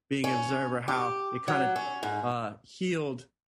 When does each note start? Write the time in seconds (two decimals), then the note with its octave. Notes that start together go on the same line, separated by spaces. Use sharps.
0.24 C#4
0.88 G4
1.48 F#3
1.76 C#4
2.03 G#2